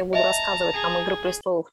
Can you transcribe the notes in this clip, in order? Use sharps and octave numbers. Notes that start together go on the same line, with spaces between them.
D#5 E5 A5 A#5
G#4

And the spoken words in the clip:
я буду рассказывать, нам «Игры престолов»